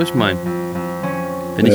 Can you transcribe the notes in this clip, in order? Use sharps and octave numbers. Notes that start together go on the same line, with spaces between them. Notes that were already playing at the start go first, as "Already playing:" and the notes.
Already playing: F2
F3
F2
F2
F3 C#4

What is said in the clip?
was ich meine? Wenn, ich